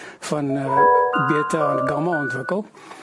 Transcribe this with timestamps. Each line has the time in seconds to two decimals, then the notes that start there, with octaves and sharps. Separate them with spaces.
0.49 E5
0.65 A#4 A#5 B5
0.77 G#4 B4 D5 F#5 B5 G#6
1.13 C6 D#6 F6 F#6 F7
1.60 C5 D5 D#5 D6
2.13 F#6